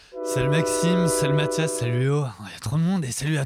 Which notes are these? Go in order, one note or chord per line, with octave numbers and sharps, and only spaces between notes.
D#4 F#4 G4 B4 D5 E5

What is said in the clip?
Salut Maxime, salut Mathias, salut Léo, il y a trop de monde et salut à